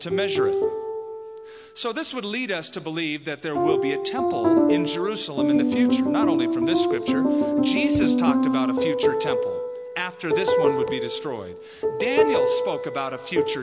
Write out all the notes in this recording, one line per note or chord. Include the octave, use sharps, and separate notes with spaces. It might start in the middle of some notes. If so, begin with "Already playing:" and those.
G4
G4
A4
F4
G4
F4
F4
E4
D4
A4
D4
B3
B3
C4
D4
E4
E4
F4
A4
C4
D4
D4
C4
D4
B3
C4
B4
A4
B4
A4
B4
A4
A4
A4
B4
A4
B4
A4